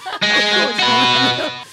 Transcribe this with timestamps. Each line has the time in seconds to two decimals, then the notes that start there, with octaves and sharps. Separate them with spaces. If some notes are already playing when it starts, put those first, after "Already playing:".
0.22 G#3
0.79 F#4 B4